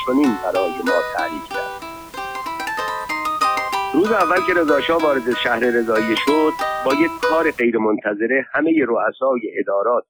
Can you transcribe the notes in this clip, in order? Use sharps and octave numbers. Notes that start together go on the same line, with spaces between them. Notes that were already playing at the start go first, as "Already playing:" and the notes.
Already playing: C6
F#4 A4
G4
B4 D#5
E4
G4 B4
E4
G4 C5
C6
E4 B5
G5
A5
A4 C5 D#5
B5
D#4 C6
D#6
G4 C5 D#5 D#6
C6
G4 B5
B4 D#5
D#6
E4 D#6
B4 D#5
E4
B4 D#5
F#4
B4 D#5
C6
E4 B5
G4 D#5
E4
B4 D#5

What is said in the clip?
چنین برای ما تعریف کرد. روز اول که رضاشاه وارد شهر رضایی شد با یک کار غیرمنتظره همه رؤسای ادارات